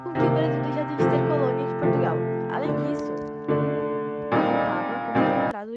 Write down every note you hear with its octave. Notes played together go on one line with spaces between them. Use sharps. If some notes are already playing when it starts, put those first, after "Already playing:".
Already playing: C3
C3 D#3 A#3
C3 F3 A3
C3 F3 A3
D3 A3 D4
D3 A3 D4
A#2 G3 C4 D#4
A#2 G3 C4 D#4